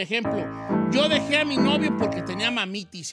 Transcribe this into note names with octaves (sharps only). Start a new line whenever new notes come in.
A1
G2 E3 A3
A1
G2 E3 A3
A1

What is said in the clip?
ejemplo, yo dejé a mi novio porque tenía mamitis